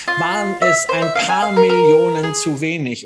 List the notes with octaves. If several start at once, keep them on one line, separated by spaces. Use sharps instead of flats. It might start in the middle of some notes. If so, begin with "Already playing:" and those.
F4
E5
C5
E5
F5
G#5
F5
A#4
A#4
G#4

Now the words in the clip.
waren es ein paar Millionen zu wenig.